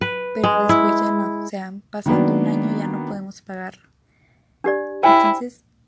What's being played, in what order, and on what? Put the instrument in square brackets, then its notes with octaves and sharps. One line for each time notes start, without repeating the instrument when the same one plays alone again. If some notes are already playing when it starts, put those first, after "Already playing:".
[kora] B4
G#3
E4
[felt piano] D#3 F#3 A#3 B3 D4
[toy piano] D4 G4 D5
[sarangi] E4 [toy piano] C5 G5 G#5